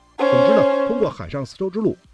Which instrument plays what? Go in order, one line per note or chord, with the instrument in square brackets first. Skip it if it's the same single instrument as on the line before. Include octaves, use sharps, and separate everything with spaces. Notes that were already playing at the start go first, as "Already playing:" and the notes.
[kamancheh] C#4 C5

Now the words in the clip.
总之呢，通过海上丝绸之路，